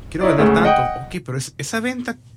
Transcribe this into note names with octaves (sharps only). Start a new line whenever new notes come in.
D#4 E4 C#5 D5
D2 G#2 C#3 A3
D#5 F#5 G5